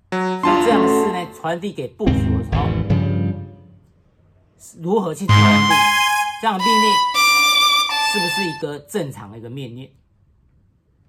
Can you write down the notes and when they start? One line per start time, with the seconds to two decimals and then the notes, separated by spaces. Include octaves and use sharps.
0.12 F#3
0.43 E2 D4 F4 F5 A5 C6
0.71 A3 C#4 F#4
2.07 D#2 G#2 C#3 C4
2.52 G#1 E2 C#3
2.89 G2 C#3 F3 G3
5.29 G#2 C6
5.70 G#5 D#7
6.61 B5
7.16 D6
7.92 A5